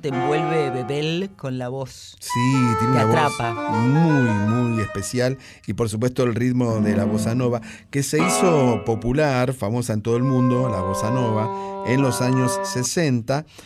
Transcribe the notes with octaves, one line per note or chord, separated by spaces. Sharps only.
F3 F#4 G#4 E5
B5
A4
D6
F4
D4
A#4
G#5
B4
D#4
D#6
D#5
G#2 F3 A3
B3 G#4 C#5 E5 F#5
C5
G3
D#4 F#4 F5
G4 D5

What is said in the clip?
te envuelve Bebel con la voz. Sí, tiene Te una atrapa. voz muy, muy especial y por supuesto el ritmo de la bossa nova, que se hizo popular, famosa en todo el mundo, la bossa nova, en los años 60,